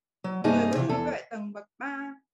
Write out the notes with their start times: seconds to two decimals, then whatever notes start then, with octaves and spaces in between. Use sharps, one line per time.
0.24 F#3
0.44 G2 C3 A#3 D#4 G#4 A5
0.75 C3 E3 F3
0.89 E2 A4